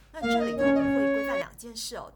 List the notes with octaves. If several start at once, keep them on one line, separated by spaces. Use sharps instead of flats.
A#3 F5
D#5
C#4 C#5
D#5
C#5